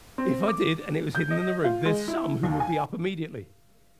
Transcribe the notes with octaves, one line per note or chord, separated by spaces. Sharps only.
C4
D6
G6
D#5
F4
G#3
E4
D#2
G#5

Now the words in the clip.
if I did and it was hidden in the room, there's some who would be up immediately.